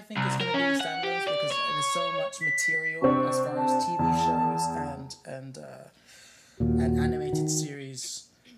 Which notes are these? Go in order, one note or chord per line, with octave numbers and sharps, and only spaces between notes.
C2
A#4
C#4
F#5
G4
D5
C#5
B6
C3 C4 D4 C#6
A5
E2
D#2 A#2 F#4
D#3